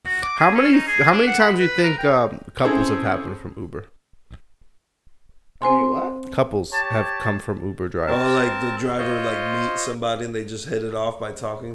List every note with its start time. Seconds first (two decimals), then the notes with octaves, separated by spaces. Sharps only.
0.06 F#4
0.23 D6
0.39 G#4
0.55 C#4
0.73 D#4
0.87 G#4
1.11 D4
1.27 F#5
1.40 B5
1.60 B4
1.83 A#4
1.98 G5
2.64 C4 C#4 E4 G#4 A4 C5
5.62 C4 C5 G#5 C6
6.72 G4 C#5 A5
8.07 C4 A#4 A5
8.98 F4 C5 C#5 D#5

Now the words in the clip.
How many? How many times do you think um, couples have happened from Uber? How many? What? Couples have come from Uber drivers. Oh, like the driver like meet somebody and they just hit it off by talking